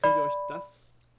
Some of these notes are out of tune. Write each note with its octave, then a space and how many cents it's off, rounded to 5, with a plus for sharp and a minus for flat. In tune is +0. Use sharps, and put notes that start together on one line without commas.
D5 +0 B5 +0